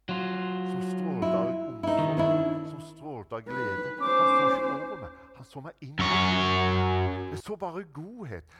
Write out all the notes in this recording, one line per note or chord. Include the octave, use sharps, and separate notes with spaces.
F#3 F4
E4
D#4 E4
D#3
C#4 D4 E4
B4
C#4 C5 D6
F#2 C#5